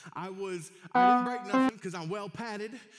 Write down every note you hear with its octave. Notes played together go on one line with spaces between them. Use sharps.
B3
C4